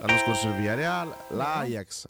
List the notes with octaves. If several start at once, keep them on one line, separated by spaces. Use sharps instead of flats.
E4 C5 G5 A#5 D7